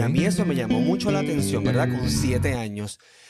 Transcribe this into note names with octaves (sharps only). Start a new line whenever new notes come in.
F3
F3
B3
D3
G2
B2
D2
F#1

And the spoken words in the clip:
a mí eso me llamó mucho la atención, ¿verdad? Con siete años.